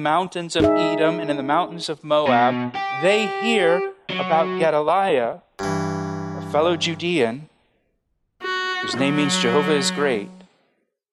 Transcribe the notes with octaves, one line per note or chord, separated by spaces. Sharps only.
D#4 G#4 E5
B2
G4
F#3
G2 E3
F#4
F#3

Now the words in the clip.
mountains of Edom and in the mountains of Moab. They hear about Gedaliah, a fellow Judean, whose name means Jehovah is great,